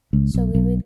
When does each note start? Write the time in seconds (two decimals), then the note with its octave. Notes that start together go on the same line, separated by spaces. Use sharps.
0.13 C#2
0.34 B1
0.55 B1